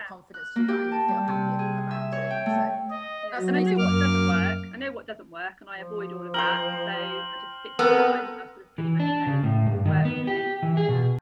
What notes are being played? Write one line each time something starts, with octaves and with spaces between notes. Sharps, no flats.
F#6
A#3
G4
A5
G3
C3
G#4
E5
C#5
G5
A3
D#5
F#3
F#2 A#3 D6 F6
F3
C5 G5 A#5 F6 F#7
B3 C4 A4 A#4
E3
D4
C#3
A2
G2
D#3
B3
G4
E3
G#4
B2